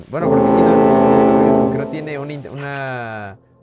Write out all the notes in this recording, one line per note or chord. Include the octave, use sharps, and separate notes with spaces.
E2 C3 E3 A3 C#4 A4